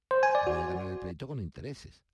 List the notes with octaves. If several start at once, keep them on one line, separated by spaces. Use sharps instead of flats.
C5
G#5
D5
F#4